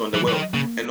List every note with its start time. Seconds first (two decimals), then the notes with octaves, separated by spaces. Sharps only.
0.14 E3 F#3
0.28 E3
0.34 D#3
0.54 C#3 A#3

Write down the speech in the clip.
on the world and